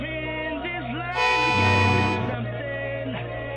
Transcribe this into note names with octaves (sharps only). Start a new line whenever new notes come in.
A4 B4
G2 A#3 F#4